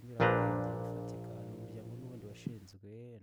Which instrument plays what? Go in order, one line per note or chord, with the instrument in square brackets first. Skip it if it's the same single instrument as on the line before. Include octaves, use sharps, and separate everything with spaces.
[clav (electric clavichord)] A#1 A#2 D4 B4 C5 A#5